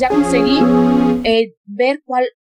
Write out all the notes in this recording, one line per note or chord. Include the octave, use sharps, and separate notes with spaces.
F3 C#4 G#4
B3